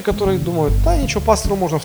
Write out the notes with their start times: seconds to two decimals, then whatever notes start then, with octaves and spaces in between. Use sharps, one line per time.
0.11 G#2
0.25 F#1
0.42 A#2
0.68 G1
1.03 D2
1.45 D#3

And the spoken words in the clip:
которые думают, да, ничего, пастору можно в